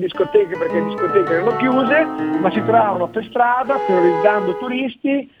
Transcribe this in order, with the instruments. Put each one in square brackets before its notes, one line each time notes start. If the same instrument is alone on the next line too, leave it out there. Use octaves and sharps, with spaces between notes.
[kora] D4
B4
G#3
A4
D3
F#4
A3
C4
D#4
D#3
E3
A#2
[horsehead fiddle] G#4 B4